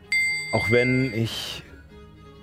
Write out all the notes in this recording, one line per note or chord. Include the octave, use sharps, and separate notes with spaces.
C7